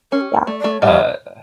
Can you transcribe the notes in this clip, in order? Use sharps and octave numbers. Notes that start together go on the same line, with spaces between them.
C#4 A#4
G4
A4
A#4
A3 D5
D5
A3
C#5
G3 C#5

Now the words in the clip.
Yeah. uh,